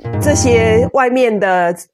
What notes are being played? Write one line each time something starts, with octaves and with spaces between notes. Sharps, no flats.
A#2
G#2
F2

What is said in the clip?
这些外面的